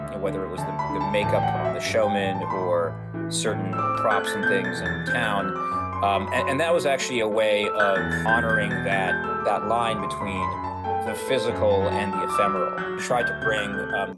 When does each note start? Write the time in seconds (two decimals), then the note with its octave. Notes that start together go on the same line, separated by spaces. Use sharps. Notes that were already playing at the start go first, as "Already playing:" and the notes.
Already playing: D2
0.25 D3
0.58 D2 A5
0.79 B5
0.90 D3
1.01 A5
1.21 A1 A5
1.35 G5
1.43 F#5
1.54 F#3
1.65 E5
1.86 G2
2.02 G5
2.18 A1 G5
2.34 A5
2.43 C6
2.50 A2 B5
2.82 A1
3.14 E3
3.47 A2
3.73 E6
3.78 C4 D6
3.95 E6
4.11 A3 F#6
4.27 A6
4.43 B2 G6
4.64 A6
4.75 E2
4.86 A6
5.07 C4 G6
5.23 F#6
5.39 F#3 E6
5.56 D6
5.71 F#2 D6
5.93 C6
6.03 F#3
6.14 B5
6.28 B5
6.35 F#3 C6
6.68 F#3
6.99 A3
7.32 A3
7.63 A3 E6
7.75 E6
7.80 F#6
7.96 E2 A6
8.11 A6
8.28 E2 G6
8.49 G6
8.60 B2
8.71 A6
8.92 E1 A6
9.08 G6
9.24 A3 E6
9.40 D6
9.56 E1 E6
9.77 D6
9.89 D2
9.99 C6
10.20 F#2 B5
10.36 C6
10.42 B5
10.53 F#2
10.64 A5
10.84 A3 G5
11.06 B4
11.16 A3
11.28 C5
11.49 F#2
11.70 A5
11.81 F#3
11.92 A5
12.13 F#3 E6
12.30 D6
12.35 E6
12.45 F#3
12.56 E6
12.78 F#3 F#6
12.99 A6
13.10 D2
13.20 G6
13.41 C3 G6
13.58 F#6
13.73 A3 G6
13.90 G6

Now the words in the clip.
you know, whether it was the the makeup on the showman or certain props and things in town. Um, and, and, that was actually a way of honoring that that line between the physical and the ephemeral. We tried to bring um,